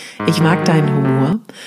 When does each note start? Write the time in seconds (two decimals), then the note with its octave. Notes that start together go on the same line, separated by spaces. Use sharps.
0.20 G#2
0.40 D#3
0.62 F#3
0.84 A3
1.05 C3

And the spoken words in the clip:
Ich mag deinen Humor